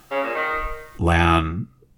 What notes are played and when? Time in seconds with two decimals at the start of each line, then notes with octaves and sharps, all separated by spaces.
0.12 C#3
0.23 A#2
0.35 D#3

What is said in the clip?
Leanne,